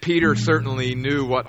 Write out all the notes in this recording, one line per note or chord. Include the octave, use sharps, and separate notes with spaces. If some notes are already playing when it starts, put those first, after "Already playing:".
A#1 G#3